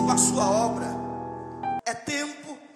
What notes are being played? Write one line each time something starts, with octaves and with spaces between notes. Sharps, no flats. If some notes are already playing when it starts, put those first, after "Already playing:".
Already playing: E2 B2 G3 A5
G#5
G#5
G5